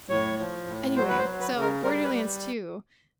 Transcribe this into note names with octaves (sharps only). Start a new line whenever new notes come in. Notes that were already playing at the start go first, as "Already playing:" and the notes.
A2 C#5
F3
A2
F#3 C5
B4
C5
F#3
B4
C#3
A#4
G3 A#4
B4
G3